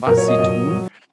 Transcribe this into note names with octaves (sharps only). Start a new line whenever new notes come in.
A#2 F#3 A#4
C#5
D#5
A#2 F#3 D#5
F#3